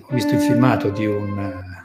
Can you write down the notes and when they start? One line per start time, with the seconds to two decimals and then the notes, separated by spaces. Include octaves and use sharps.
0.10 D4
0.90 C5